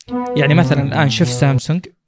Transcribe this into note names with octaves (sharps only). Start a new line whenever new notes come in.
B3
C3
A2
B2